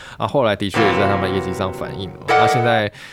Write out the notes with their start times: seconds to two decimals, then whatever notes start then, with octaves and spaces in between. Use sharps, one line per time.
0.74 C3 E3 F#3 A#3
2.28 E4 A4 A#4 D5 D#5 F#5